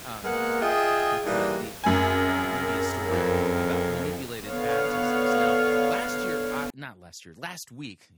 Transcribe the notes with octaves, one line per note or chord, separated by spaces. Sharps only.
G#3 A#3 B3 A#4 D#5 F#5
F4 G#4 D#5 E5 G5
E3 G3 G#3 A#3 D4 D#4
F#2 C#3 C4 A#4 G#5
F2
D3 B3 C#5 F5